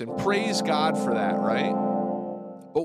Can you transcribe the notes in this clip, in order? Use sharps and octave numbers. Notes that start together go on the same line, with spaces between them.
A#2 D3 F3 F#3 G#3 C4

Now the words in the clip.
And praise God for that, right? But